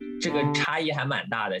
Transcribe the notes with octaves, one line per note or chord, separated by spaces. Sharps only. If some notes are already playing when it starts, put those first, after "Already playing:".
Already playing: B3 D4 G4
D3